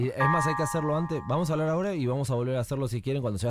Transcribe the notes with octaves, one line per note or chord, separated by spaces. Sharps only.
G#5 A#5 C6 D6 G#6 A#6